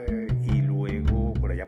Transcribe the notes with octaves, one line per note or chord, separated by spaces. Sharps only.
A3
B2
C#3 E3
D2
C2 G#2
B1